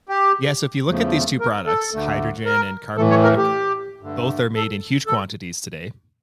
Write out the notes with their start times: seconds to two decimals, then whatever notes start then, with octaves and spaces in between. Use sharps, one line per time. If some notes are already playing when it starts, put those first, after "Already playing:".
0.09 G4
0.87 E2 C#3 F3 A3
1.40 A#4
1.66 A4
1.93 D2 D3 A3
2.45 A#4
2.97 A2 E3 A3 A4
3.10 C#5
3.23 A#4
3.37 G4
4.02 G2 D3 A3
4.55 A4
5.07 A4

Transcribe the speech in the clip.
Yeah so if you look at these two products hydrogen and carbon black both are made in huge quantities today